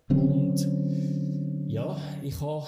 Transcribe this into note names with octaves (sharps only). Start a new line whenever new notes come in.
D3 F#3 C4 C#4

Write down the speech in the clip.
Und ja, ich